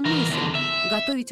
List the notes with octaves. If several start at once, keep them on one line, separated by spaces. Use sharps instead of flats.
E3 A#4
E2 D3
E5